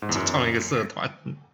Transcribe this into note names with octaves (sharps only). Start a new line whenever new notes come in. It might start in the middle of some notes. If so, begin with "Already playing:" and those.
G#2
E2
F#2